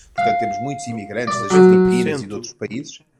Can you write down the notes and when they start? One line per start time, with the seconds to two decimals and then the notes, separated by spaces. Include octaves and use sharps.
0.18 F5
1.27 D5
1.51 F#3